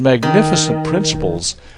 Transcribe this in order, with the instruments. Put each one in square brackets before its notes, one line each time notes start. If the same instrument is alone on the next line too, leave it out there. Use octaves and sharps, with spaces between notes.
[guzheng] D#3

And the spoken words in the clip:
magnificent principles